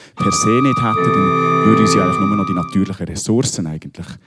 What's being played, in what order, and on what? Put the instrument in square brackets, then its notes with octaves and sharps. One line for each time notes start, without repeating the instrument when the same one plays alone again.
[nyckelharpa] D6 [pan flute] D#6
[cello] C3 E3 [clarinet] A4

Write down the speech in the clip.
per se nicht hätten, dann würden uns ja eigentlich nur noch die natürlichen Ressourcen eigentlich